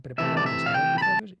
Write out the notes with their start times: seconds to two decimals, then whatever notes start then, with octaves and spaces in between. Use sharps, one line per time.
0.18 C3 E3 A3 E5
0.37 D5
0.46 E5
0.66 F5
0.74 G5
0.98 B5
1.02 A5